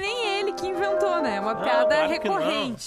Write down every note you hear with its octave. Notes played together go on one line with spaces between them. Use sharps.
G3
F4
C4
G3
G3 D#5
F4
C5
C4
A4
G3
A3 G4
D#4 G4
C4
A#4
A3
A3
D#4